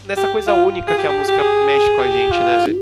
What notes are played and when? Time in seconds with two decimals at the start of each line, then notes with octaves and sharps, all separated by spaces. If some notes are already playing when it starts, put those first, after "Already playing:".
0.17 G4
0.47 F4
0.88 G#4
0.98 G4
1.09 G4
1.28 G4
1.39 G#4
2.00 G4
2.32 F4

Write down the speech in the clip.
nessa coisa única que a música mexe com a gente, né, velho?